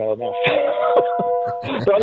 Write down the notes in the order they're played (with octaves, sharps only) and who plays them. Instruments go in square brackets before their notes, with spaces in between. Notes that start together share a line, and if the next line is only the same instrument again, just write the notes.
[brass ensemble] B4 F5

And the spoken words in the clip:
on enough. but